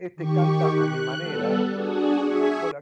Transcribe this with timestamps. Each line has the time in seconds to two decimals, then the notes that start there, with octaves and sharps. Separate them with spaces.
0.16 D#3 G4 C#6
0.69 F#6
1.19 G3 B3 A4
1.71 D4 F#4 G#4
2.25 G#4 E5 G#5 C#6